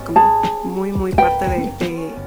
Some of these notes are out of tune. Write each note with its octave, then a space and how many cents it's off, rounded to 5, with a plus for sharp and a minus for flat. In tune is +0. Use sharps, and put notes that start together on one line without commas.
G#4 +0 A5 +20
B4 +0 G5 +0